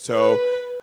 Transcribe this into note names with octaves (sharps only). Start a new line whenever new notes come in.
B4